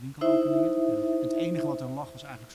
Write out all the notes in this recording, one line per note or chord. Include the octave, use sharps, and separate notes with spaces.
D#4 E4 C5 E5